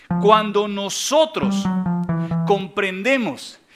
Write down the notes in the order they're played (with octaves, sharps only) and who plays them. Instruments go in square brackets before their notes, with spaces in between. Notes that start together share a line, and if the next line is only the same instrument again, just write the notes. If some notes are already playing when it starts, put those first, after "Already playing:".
[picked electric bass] F3
G3
F#3
F3
E3
E3